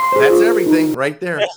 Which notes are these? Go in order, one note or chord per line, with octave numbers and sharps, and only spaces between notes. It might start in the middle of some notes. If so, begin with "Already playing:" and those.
Already playing: C6
G#4 C5
F4
A#4
D#4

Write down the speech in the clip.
That's everything right there.